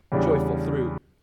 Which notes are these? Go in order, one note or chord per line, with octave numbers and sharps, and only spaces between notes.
E2 C#3 G3 D4